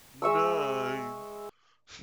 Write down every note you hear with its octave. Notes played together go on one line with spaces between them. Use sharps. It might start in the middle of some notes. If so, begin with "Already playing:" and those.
G#3 E5 C#6 E6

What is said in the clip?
Nein.